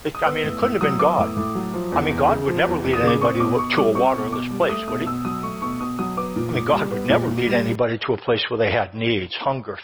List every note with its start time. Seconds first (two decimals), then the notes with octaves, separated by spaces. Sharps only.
0.15 D#6
0.25 B3 E6
0.44 A2
0.62 A2 E6
0.81 F#3 D#6
0.99 B3 D6
1.18 A2
1.37 A2
1.55 F#3
1.74 F3
1.92 E2
2.10 E2
2.29 C#3
2.48 F3
2.66 E2
2.84 E2
2.93 D#6
3.03 C#3 D6
3.21 C4 C#6
3.40 B2 D6
3.58 B2 C#6
3.77 G3 D6
3.95 C4 C#6
4.14 B2
4.32 B2 D6
4.51 G3
4.69 A3 D#6
4.88 B2 D#6
5.07 B2 E6
5.25 F#3 D#6
5.43 A3 C#6
5.62 B2 C#6
5.80 B2 D#6
5.99 F#3 D#6
6.17 B3 D6
6.36 A#2
6.54 A#2
6.73 G3
6.91 B3
7.09 A#2
7.28 A#2
7.47 G3